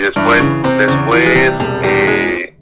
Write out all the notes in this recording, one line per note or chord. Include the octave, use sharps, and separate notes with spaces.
G2 E3
C#3 E3
C3 C4
E2 C#3
E3 F3
G#3
C3 G3
E1 G3
E2 G3
E3 G#3